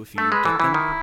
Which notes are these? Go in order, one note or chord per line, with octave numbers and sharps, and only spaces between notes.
A3 A4
G#3 B4
E3 A4
E3 E4
D#3